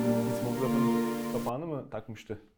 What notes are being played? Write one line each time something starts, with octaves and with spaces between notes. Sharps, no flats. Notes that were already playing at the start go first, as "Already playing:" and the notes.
Already playing: A#2 G3 A#3 D4
D3 A#3 F4 A#4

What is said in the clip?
sismografın kapağını mı takmıştı?